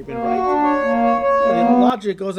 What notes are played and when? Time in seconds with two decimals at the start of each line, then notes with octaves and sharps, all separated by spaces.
0.04 A#3
0.23 F#4
0.43 D4
0.63 C#5
0.83 A#3
1.03 C#5
1.22 C#5
1.41 A#3
1.61 B3